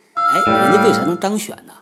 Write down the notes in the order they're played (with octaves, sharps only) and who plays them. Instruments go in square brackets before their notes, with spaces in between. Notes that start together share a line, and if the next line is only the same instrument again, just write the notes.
[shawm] F5 [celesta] E6
[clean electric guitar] A2 [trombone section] G3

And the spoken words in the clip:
哎，人家为啥能当选呢？